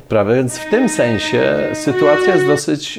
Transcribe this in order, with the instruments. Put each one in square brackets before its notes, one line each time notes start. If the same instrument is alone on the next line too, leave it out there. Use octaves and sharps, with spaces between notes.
[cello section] D#4
F#4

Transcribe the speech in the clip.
prawda? Więc w tym sensie sytuacja jest dosyć,